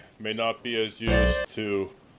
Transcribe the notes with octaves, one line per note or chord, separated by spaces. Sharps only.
B1 C5 D5